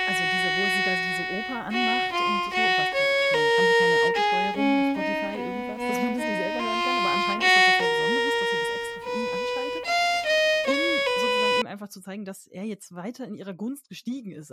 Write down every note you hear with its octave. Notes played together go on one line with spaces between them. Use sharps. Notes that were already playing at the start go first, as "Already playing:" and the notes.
Already playing: F#4
F#4
F4
F#4
C#5
A#4
G#4
C#4
D#4
B3
B3
D#4
F4
F#4
A#4
B4
F5
D#5
C#5
B4